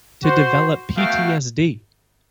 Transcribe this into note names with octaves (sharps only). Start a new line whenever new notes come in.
F#4 C5
A3 B3 F#4 F5 G5